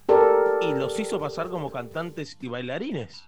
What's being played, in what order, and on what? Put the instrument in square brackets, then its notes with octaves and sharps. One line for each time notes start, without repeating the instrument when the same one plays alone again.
[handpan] G4 A4 A#4 D5